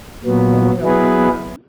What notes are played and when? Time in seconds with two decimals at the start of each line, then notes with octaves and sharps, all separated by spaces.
0.24 A#2 F#3 B3
0.82 F#3 B3 E4 G#4 B4